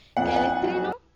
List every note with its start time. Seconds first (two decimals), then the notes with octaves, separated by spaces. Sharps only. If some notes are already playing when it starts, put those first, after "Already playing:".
0.17 F2 F#5
0.27 G#5
0.36 F#5
0.63 F#3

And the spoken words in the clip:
que es el estreno